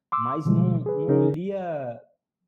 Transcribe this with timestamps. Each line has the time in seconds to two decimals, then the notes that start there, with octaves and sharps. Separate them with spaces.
0.12 C6 D6 E6
0.45 B2 D3 F3 G3 G#3
0.86 G#4 B4
1.08 C#3 C#4 D#4 G#4 A#4 C#5